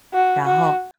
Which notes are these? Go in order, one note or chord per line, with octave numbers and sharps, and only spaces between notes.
F#4
F#4